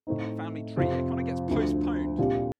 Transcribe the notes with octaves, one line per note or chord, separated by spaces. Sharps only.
A2 A3 C4 D#4
F2 C3 F3 C4 F4
D2 D3 F3
C2 A#2 G3 D4 F4